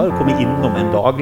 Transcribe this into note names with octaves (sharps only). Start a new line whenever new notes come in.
F2
D4
F2
F2
F3